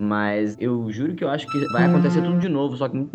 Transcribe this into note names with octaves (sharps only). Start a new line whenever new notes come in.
E6
F3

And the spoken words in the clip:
Mas eu juro que eu acho que vai acontecer tudo de novo, só que muito